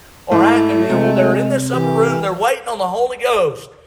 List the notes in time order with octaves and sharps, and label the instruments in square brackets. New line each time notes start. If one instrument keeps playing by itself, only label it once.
[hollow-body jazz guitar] G#2 [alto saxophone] A3 [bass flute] E4
[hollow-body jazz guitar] C3 [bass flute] G#3
[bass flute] E3 [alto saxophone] G4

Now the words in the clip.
All right, and they're, they're in this upper room, they're waiting on the Holy Ghost